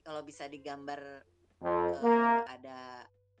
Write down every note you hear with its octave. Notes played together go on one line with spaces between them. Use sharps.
F2
A#3